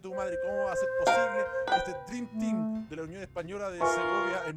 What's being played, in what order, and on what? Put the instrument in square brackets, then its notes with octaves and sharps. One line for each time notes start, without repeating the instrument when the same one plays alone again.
[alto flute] C5
[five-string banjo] A#4 F5
B4 G5
[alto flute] A3
[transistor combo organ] F4 [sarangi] A#4 [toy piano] B4 E5 G#5 [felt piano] C#6